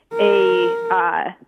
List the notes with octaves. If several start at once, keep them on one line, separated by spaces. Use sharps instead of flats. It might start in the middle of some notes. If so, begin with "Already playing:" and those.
A#4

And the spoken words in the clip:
a, uh,